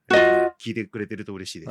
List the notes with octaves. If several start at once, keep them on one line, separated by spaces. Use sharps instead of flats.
F4 F#4 D#5